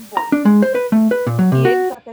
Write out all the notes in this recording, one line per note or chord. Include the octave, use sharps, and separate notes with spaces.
A#5
D4
G#3
C5
B4
A3
B4
A#2
F#3
C3
F#4